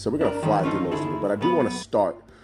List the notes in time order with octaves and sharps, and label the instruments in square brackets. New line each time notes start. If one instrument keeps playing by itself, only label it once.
[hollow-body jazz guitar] D4 A#4
D#3 F3 G3
A3 C#4 D#4 F4 F#4 A4
D3 D#4 E4 G#4 A4
B1 B3 B5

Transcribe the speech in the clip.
So we're going to fly through most of it, but I do want to start